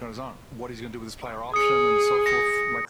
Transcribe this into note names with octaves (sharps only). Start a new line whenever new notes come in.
G#4 D#6 C#7
A#6 C#7